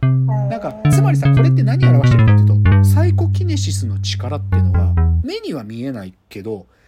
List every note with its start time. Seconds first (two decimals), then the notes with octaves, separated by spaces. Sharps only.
0.03 C3
0.85 D3
0.93 C#3
1.25 C#3
1.37 C3
1.83 B2
2.04 B2
2.11 A#2
2.19 A2
2.28 G#2
2.65 F#2
2.72 G2
4.52 F#2
4.74 F2
4.97 E2